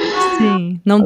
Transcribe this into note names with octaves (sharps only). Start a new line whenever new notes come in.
F#4